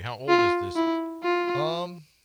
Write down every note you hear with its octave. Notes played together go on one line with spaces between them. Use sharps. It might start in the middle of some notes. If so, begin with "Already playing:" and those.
F4
E4
F4